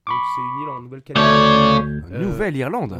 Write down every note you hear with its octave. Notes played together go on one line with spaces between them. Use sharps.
B5 C#6 D6
D2 C#3 A3 C#5 D5 G6 G#6